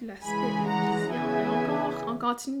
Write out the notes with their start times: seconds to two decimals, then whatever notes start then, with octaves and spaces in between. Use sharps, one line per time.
0.24 C#3 E3 G#3 G#5 B5
0.68 F#5 A#5
1.12 C#3 E3 B3 E5 G#5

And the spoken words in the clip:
l'aspect vision. Et encore, on continue